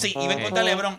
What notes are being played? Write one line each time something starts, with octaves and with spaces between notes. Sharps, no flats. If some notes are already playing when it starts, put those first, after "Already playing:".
C#3
F#3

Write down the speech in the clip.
Sí, iba en Eh, contra de LeBron.